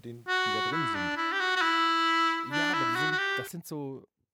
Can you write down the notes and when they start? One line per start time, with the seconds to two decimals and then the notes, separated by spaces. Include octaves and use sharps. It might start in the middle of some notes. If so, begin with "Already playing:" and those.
0.28 F#4
0.72 E4
0.95 D4
1.17 E4
1.32 G4
1.40 F#4
1.56 F#4
1.61 E4
2.52 D4
2.74 E4
2.96 F#4
3.12 F#4
3.18 G4